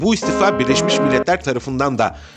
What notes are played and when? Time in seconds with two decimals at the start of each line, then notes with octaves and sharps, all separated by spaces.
0.22 G#3 C4
0.69 E3 G#3
0.89 C#4
0.93 G#3 C4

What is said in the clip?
Bu istifa Birleşmiş Milletler tarafından da